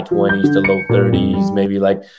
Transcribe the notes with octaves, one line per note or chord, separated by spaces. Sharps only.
F3
G6
D3
C#7
A#2
F2
G3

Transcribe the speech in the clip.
20s to low 30s maybe like